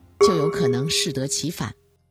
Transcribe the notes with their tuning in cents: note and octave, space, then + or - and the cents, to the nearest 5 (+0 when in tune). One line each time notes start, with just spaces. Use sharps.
G#4 -35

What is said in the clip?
就有可能适得其反，